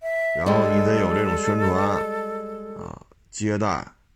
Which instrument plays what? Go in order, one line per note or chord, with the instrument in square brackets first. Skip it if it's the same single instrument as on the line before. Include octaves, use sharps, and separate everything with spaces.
[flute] E5
[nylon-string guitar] G3 G#3 [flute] A4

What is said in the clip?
然后你得有这种宣传，啊，接待，